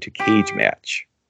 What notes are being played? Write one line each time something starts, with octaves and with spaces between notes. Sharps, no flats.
G4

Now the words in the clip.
to Cagematch?